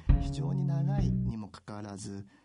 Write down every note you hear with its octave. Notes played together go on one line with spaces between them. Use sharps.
C#3
B1